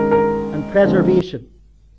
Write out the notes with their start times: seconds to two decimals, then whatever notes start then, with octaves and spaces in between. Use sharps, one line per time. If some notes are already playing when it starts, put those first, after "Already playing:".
Already playing: D#3 G#3 C#4 A#4
0.11 A#4
0.84 D3 F3 G#3 C4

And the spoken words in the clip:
and preservation.